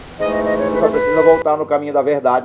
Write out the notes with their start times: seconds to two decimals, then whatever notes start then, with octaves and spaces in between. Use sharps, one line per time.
0.21 G#2 E3 A3 D#5
0.35 D#5
0.47 D#5
0.61 C#5
0.75 B4
0.83 A4
0.93 B4